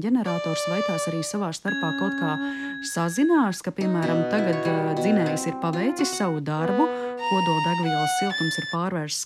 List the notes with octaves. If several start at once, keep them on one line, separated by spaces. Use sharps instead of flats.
D5
C#4 G#6
D#4
B2
E4
C#5
G3
B2
C4
F4
F#4
F#5
B3
A#5
F#5
A6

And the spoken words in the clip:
ģenerators, vai tās arī savā starpā kaut kā sazinās, ka, piemēram, tagad dzinējs ir paveicis savu darbu, kodoldegvielas siltums ir pārvērsts